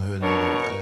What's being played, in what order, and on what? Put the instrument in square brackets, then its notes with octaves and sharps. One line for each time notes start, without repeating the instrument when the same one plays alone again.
[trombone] B2 [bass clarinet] D4 [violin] A#4 C#6 [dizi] C#5